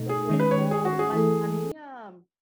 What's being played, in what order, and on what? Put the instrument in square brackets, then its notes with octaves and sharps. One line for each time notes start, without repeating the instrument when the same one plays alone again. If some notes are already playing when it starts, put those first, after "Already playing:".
Already playing: [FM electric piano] B2 A3 D#4
[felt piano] G#4
[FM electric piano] D#3 G#3 C#4
[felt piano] B4
C#5
G#4
F#4
G#4
[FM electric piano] E3 A3 E4 A4